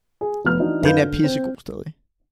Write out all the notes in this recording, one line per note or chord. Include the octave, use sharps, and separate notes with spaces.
G#4
F1 B3 F6
E3 D4 D#4 F#4
F#2 C#4 D#4 B4 F5 G6
D3
C4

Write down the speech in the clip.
den er pissegod stadig.